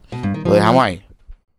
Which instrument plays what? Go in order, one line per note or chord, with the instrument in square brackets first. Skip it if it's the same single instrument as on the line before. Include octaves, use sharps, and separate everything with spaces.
[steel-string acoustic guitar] B2
G2
D#3
F3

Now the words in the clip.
lo dejamos ahí.